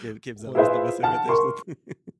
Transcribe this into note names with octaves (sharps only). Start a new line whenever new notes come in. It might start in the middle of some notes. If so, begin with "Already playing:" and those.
E4 F4 G#4 B4 C5 E5
F#5 A5 F6
A#4 C6 C#6